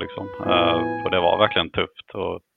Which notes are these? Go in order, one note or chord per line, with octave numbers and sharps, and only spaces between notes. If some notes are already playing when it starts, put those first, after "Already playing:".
Already playing: B4
A2 F3 B3 E4 G#5
G#5